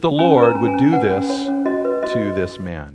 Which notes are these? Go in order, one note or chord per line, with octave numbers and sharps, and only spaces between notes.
C#4 G#5
B4
A#5
C#4
G#5
C#4
B4 F#5
C#4
C#4 C#5
C#4
F#4 D#5
B4
F#4 D#5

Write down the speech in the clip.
the Lord would do this to this man.